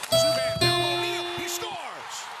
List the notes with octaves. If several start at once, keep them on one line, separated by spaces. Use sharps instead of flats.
E5
F4